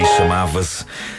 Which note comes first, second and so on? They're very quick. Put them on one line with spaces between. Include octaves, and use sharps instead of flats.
G#4 A#5 F5 G5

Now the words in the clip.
e chamava-se